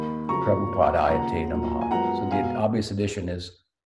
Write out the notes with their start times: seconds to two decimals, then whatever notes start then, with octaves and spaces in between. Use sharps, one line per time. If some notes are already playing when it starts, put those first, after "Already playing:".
Already playing: D#2 D#3 A#3 B5
0.29 F2 C#3 F#3 A#3 A#5 C#6
0.70 B2 F#3 A#3
1.09 D#2 C#3 F3 F#5 A#5
1.51 A#2 F#3 A#3
1.81 G#5
1.91 F#2 F3 G#3 B3 F#5 A#5
2.31 B2 G#3 B3 F5 G#5